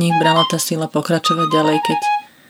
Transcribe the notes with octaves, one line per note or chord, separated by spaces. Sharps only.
G#5
A#5
C6
D#6
D#6
C6
A#5
G#5
A#5
G#5
G#5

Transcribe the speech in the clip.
nich brala tá sila pokračovať ďalej, keď,